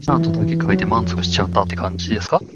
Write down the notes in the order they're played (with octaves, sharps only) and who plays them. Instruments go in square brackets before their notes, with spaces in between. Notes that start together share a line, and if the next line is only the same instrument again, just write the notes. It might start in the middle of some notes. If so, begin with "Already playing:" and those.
[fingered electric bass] E3
F#3
F2